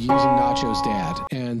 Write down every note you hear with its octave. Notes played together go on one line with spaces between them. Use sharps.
C#4 B4 C#6